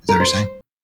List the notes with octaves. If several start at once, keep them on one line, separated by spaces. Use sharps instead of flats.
A#4
C5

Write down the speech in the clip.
Is that what you're saying?